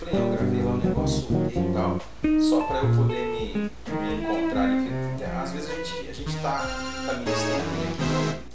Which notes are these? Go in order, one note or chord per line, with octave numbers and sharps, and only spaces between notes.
A#2 G3
G2 B2
E1 F#3 B3
C#2 C3 D#3
A#2 D#3 F#3
F#2 F3
D#4
A5
A#2
A4
G#3
D#3
E4
C4
C3
F3
B4
D#3
C4 F6
A2 D#4 G#4 C#5 E7
F#2 E3
B2 D#3 G#3 C5 E5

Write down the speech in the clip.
Eu falei, não, gravei lá o negócio, soltei e tal, só pra eu poder me, me encontrar ali, porque te- às vezes a gente, a gente tá, tá ministrando e aquele.